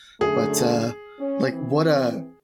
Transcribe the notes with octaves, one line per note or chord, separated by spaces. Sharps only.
F#2 D3 A3 G#4
C#4
E3 C4